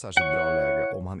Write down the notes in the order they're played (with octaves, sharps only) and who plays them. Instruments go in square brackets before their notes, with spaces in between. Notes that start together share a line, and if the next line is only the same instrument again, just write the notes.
[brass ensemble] E4 C#5 [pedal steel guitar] F#5 C#6